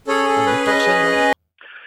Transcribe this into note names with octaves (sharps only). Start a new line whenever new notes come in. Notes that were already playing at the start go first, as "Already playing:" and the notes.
C#4 G#4 A4 C#5
A4
B4
B4 D#5
C#4 G#4